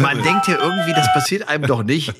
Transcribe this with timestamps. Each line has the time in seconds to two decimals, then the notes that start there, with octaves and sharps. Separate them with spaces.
0.21 A#5
0.26 G5 E6 E7
0.43 G5
0.60 F#5 G6 G7
0.77 E5
0.87 E7
0.94 F#5 F#6 F#7